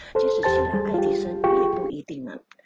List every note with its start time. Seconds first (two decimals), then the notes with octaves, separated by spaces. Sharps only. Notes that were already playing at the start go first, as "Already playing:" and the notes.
0.15 A4 C5
0.43 E2 G4 C5 A5 A6
0.74 G3 G#4
0.94 F4 G4
1.44 F4 G4 G#4 G5 C#6